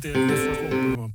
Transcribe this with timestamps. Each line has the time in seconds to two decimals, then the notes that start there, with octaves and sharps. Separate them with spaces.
0.15 C3
0.28 D3
0.71 C3